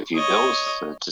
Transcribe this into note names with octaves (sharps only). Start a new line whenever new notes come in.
C#5 D#5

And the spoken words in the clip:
a few bells uh, to